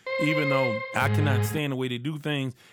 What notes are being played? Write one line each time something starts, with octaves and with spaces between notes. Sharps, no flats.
C5
G#2